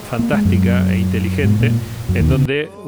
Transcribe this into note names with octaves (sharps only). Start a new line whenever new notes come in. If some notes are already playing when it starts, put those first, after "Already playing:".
A#3
G#3
F#2 F#3
G#2 G#3
A#2 A#3
F#2 F#3
D#2 D#3
C#3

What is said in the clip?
fantástica e inteligente en donde,